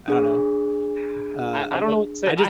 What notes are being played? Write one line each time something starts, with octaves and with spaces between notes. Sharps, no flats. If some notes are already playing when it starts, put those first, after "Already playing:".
D4 G#4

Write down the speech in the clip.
I don't know. Uh, I, I, don't know what to say. I, just...